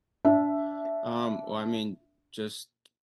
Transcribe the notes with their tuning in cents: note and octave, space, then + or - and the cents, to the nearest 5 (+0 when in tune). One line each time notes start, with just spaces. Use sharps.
D4 -20 E5 +5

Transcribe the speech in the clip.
Yeah. Um, well, I mean, just